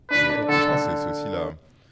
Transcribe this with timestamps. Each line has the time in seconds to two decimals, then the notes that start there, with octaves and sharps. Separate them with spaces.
0.10 D4 B4
0.30 D4
0.49 D3 A4
0.68 D3